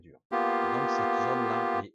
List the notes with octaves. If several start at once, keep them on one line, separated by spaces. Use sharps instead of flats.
A#3 B3 F4 G4